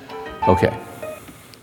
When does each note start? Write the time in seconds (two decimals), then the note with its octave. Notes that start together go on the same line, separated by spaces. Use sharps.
0.09 A4 G5 B5
0.26 D#4 G4 D#5
0.42 F#5 G5 A5
0.58 G#4 A#4
0.71 F4
1.02 D#5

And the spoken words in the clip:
Okay.